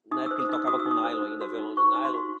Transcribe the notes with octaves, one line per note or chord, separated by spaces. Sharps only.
D#4 D#6
C5 E6
D#6
D#4 E6
F#4 D#6
E6
D#4
D#6
C5
D#4
F#4
D#4
C5 C#6
D#4
C6
F#4